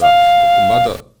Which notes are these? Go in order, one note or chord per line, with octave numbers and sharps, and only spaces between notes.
F5